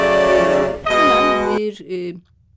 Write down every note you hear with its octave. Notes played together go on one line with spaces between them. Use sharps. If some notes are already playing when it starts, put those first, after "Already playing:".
Already playing: C#3 F#3 A3 D5
B2 G#3 D#5